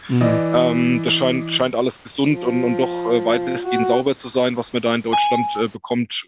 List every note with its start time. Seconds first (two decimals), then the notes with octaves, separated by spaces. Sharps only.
0.21 E3 D5 D#5
2.32 F3
3.63 F#4
5.13 G#5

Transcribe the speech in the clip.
Mhm. Ähm, das scheint, scheint alles gesund und, und doch äh, weitestgehend sauber zu sein, was man da in Deutschland äh, bekommt.